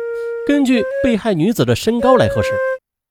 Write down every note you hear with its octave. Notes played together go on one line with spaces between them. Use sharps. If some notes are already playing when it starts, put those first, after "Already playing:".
Already playing: A#4
C5
C#5
C#5
C5